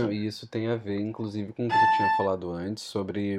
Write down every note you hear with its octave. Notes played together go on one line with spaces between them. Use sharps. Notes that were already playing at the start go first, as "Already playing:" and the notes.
A5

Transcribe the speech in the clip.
Não, e isso tem a ver, inclusive, com o que tu tinha falado antes sobre